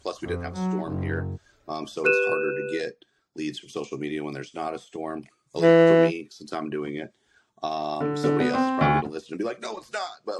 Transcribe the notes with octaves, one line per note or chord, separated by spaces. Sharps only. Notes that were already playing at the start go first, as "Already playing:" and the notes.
F2
F#3
F#1
G4 B4 F#6 D#7 E7
E3
D3
D3
B3
C4
D2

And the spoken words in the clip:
Plus, we didn't have a storm here, um, so it's harder to get leads from social media when there's not a storm. At least for me, since I'm doing it. Um, somebody else is probably going to listen and be like, "No, it's not." But